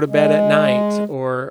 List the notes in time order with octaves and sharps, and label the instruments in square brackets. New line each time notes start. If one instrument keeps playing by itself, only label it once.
[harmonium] G#3